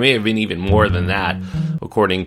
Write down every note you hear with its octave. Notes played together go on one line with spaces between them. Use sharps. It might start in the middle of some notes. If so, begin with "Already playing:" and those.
F2 A2
F1 F#2
F#2
D#3 F3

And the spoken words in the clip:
may have been even more than that, according